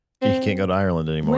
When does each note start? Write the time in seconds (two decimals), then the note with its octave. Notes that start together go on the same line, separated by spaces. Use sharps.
0.22 C4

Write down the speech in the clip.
You can't go to Ireland anymore.